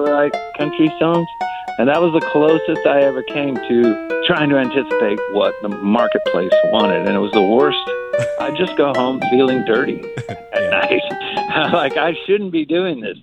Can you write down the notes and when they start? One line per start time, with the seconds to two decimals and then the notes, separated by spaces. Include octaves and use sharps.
0.06 A4
0.33 F5
0.60 F4
0.87 F5
1.14 A#5
1.41 F#5
1.68 F#5
1.94 A#5
2.21 C5
2.48 A4
2.75 A4
3.02 A4
3.30 E4
3.55 G4
3.84 E4
4.10 B4
4.36 D#4
4.64 D#4
4.91 B4
5.17 B4
5.44 C5
5.71 G#4
5.99 D#5
6.26 C5
6.52 D#5
6.80 A#4
7.06 A#4
7.33 G5
7.60 F#4
7.87 B4
8.13 D5
8.40 D#4
8.67 E5
8.94 E5
9.22 G5
9.48 G4
9.75 A#4
10.03 A#4
10.29 F5
10.56 D5
10.83 G#5
11.10 G4
11.37 G#5
11.64 G4
11.90 A#4